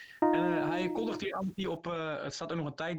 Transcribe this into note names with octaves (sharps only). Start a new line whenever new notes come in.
D#4 F4 A#5